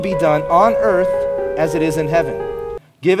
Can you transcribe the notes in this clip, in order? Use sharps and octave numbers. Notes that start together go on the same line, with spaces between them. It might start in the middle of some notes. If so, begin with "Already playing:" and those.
Already playing: C#5
B4
C#5
B4
G#4
G4
A#4
G4
G#4